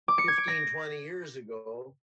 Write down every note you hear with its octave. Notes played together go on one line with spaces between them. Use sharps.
D6
C#7
G#6
D7
A#6